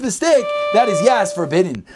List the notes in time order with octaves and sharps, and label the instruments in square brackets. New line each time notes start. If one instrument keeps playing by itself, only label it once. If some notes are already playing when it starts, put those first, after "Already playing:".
[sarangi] D5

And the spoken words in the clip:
the stick, that is yes forbidden.